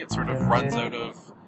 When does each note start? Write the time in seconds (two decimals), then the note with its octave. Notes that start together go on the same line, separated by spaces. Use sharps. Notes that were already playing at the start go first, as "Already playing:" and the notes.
0.11 A1
0.29 C3
0.41 B1
0.56 C#3
0.72 A#3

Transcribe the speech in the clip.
It sort of runs out of